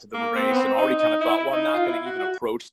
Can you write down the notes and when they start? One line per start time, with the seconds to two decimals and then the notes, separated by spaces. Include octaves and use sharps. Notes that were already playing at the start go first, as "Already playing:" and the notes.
0.14 A#3
0.35 C4
0.50 B3
0.57 C4
0.78 D#4
0.99 D#4
1.21 E4
1.53 D#4
1.74 F4
1.85 E4
2.06 F#4
2.19 F#4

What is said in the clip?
to the race and already kind of thought, well, I'm not going to even approach